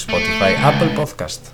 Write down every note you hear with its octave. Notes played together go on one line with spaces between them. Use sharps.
A3
C#2